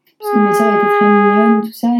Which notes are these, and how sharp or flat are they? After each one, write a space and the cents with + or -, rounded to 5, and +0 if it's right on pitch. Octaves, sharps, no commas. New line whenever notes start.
G#4 -15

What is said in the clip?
Parce que mes soeurs étaient très mignonnes, tout ça.